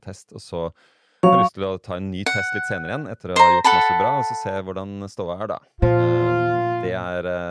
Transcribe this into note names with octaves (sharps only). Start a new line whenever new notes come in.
F#3 F5 C#6
F#5
C5 A#5
A4 F#5 A5 B5
A#2 F3 F4